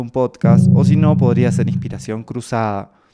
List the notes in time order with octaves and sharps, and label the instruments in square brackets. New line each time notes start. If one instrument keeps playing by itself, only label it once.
[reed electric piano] G#2 C3 E3 F#3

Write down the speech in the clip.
un podcast, o si no, podría ser inspiración cruzada